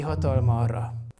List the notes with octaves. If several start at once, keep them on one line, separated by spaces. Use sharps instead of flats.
F2
D#3
A2
A#2